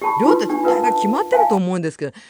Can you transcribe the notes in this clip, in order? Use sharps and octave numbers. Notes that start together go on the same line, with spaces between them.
G4 A4 A5 B5 C#6
D#4 F4 F#4 A4 B4
D4 G4
F4 A#4 B4 F5 F#5 A5
A5
F5 G#5 A5